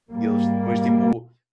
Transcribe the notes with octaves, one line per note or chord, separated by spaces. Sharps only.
G#2 G3 A#3